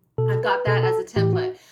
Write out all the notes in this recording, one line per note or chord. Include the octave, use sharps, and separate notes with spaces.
B2 A4
B4
B2 A4
A4
A2 E3 G4
F#4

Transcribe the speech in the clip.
I've got that as a template.